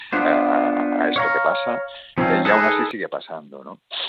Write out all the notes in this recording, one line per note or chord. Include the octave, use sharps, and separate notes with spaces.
B3 D4 F4 C5
C#5 F5 A#5
F3 C4 C#4 D#4 F4
D#4 G#4 A4 B4 D#5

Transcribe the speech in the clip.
a, esto que pasa, eh, y aún así sigue pasando, ¿no?